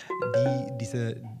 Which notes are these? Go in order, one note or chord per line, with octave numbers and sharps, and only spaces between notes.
F#4
B4
C#5
C#4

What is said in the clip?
Die, diese